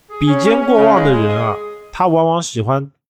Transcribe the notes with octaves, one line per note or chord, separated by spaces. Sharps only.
G#4
C#4
C#4
C#4
C#3
G#3
G#3
G#4